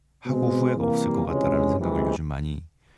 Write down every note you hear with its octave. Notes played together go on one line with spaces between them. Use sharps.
B2 G#3 C4
C3 E3 G3 A#3
C#2 C3 E3 G#3 C#4
F#1 F2 C3 E3 G#3